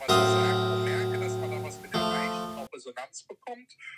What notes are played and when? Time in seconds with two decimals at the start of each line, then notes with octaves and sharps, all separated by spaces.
0.09 F#2 A2 C5 E5 F5 D#6
1.94 F3 A3